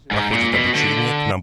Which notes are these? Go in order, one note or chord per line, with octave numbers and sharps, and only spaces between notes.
G#2
A#2
B2
D3